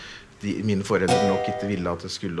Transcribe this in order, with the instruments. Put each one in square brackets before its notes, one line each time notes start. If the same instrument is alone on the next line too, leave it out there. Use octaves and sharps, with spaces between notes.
[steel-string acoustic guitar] G4 B4 C5 D#5 F5 F#5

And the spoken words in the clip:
de, mine foreldre nok ikke ville at jeg skulle.